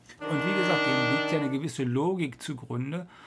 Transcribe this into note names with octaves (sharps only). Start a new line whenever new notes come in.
D#3 D4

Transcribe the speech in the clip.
Und wie gesagt, dem liegt ja eine gewisse Logik zugrunde.